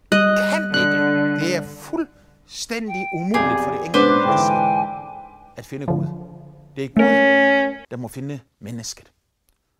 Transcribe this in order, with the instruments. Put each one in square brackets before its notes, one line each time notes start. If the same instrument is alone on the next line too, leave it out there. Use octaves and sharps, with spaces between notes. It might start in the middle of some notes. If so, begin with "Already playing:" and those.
[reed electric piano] G3 [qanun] D#5 [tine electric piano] F#6
[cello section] D3 [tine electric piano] F#6
[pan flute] G5
[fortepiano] B1 F2 [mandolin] G4 G#4 [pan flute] D5
[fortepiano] G#2 B3 C#4 [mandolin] D4 B4 C5 [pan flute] D6
[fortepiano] G#2 D3 E3 [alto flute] G5
[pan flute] G#5
[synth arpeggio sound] D3 F3
[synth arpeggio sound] A3 A#4 [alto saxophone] C#4